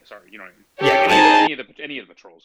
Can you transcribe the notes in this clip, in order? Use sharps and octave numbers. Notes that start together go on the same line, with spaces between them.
G4 A4 C#5
C4 D#4 G#4 A5